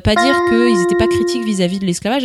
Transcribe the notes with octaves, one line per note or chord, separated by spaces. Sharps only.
F4 A#6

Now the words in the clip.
pas dire qu'ils n'étaient pas critiques vis-à-vis de l'esclavage.